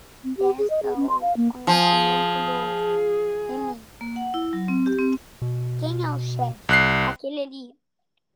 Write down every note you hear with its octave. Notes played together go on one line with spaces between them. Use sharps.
C4
G4
G#4
D#5
G#4
C#4
C6
F5
A#3
F3 G#4
A#3
F#5
E4
F#3
C4
G4
C4
B2
C2 F#6 C7